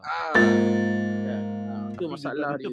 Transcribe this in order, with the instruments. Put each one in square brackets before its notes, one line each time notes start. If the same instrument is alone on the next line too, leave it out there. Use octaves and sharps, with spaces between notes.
[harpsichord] G#2 [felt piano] A#3 F4 A6